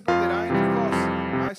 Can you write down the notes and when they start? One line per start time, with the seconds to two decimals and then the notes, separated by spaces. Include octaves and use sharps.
0.08 F2 F4 F5
0.50 C3 E3 G3
0.92 F2
1.33 C3